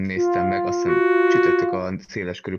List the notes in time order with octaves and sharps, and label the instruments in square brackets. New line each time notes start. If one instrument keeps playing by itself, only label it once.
[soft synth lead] F4
[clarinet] F#4